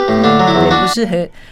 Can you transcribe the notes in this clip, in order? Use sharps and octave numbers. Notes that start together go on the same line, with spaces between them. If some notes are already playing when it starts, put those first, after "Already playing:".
Already playing: G4 B4
A2
D3 D4
F#3
E4
E2
D4 F#4